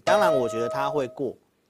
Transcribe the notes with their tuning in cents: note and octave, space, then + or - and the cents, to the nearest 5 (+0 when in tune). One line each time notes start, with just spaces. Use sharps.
D#5 +35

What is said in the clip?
当然，我觉得它会过，